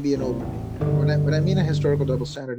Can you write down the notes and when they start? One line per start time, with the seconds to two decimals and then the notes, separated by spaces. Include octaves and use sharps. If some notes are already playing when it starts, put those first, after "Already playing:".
0.16 C2 A#2
0.40 E1 A1
0.80 D1 G2 D3 D#3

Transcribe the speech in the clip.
be an opening. And when I when I mean a historical double standard,